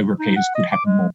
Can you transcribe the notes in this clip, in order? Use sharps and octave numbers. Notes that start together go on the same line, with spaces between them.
D#4
F#5
D#5
D6
G#3